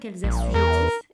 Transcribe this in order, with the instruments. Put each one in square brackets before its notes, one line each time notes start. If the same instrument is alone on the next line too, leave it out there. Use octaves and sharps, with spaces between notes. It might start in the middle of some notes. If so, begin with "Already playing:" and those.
[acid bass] A#1
[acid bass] E2 [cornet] A#4